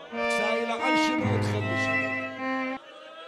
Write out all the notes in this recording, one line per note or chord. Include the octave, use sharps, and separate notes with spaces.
A#3 D5
D#4
G#2 B2
C4 E5
C4